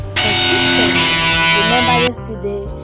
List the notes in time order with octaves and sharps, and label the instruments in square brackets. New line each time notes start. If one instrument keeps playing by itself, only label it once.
[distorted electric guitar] F2 F#5
E3 B4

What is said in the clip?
consistent. Remember, yesterday